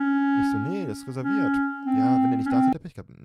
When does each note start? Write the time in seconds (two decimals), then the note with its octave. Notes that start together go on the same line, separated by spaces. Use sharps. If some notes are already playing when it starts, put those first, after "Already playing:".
Already playing: C#4
1.22 C#4
1.86 C4
2.46 C#4
2.51 C4